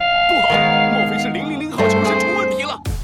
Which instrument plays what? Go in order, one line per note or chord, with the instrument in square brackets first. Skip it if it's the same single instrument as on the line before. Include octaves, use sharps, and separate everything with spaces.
[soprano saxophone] F5
[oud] D#3 G#3 B3
[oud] G2 A3 [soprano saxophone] C5
[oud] C4 G#4